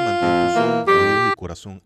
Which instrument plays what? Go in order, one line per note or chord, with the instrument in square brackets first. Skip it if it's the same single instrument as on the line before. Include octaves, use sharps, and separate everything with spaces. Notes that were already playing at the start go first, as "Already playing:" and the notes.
Already playing: [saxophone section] F4
F2
E3 A#3
F2 G4